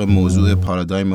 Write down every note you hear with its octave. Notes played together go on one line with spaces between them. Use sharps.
F#2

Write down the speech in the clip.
موضوع پارادایم